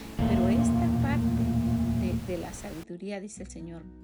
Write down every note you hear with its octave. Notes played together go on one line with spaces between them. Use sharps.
E1 D2 A#2 A3